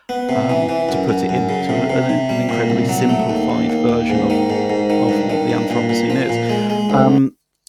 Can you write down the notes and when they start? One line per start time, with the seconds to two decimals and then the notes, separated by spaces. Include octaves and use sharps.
0.09 B3
0.29 C3
0.50 E3
0.69 E3
0.89 F#2
1.09 F#2
1.29 F#2
1.49 C#3
1.69 C3
1.90 C3
2.09 C3
2.29 G3
2.49 A#2
2.70 C2
2.89 F#3
3.09 A3
3.30 D#2
3.50 D#2
3.70 D#2
3.89 D#2
4.10 G#2
4.30 D#3
4.50 G#2
4.70 G#2
4.90 D#3
5.09 G2
5.30 D#3
5.50 G2
5.70 A#2
5.89 A#2
6.10 F3
6.29 A#2
6.50 G#3
6.70 G#3
6.90 D2